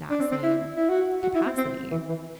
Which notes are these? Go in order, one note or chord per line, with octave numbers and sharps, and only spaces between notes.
D4
C4
C4
E4
E4
F#4
F#4
E4
C4
C4
E3
E3